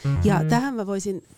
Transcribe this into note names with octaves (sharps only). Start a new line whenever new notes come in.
C#3
F2
D#3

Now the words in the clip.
ja tähän mä voisin